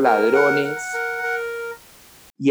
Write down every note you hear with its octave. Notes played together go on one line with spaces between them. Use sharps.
A#4
F#5
F#5
A#4
A#4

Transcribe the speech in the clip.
ladrones. Y